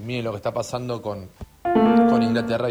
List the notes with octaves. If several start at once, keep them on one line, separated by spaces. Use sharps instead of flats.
F4
A3
A#3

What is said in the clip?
Miren lo que está pasando con, con Inglaterra